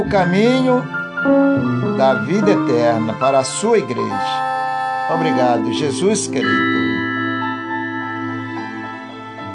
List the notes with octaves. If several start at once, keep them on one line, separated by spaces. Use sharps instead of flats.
D3 D#3 C4 C#4
C#4
B2
G#3
D#4
E6
C4 A5
E6 G#6 A6 B6 F#7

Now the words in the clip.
o caminho da vida eterna para a sua igreja. Obrigado, Jesus querido.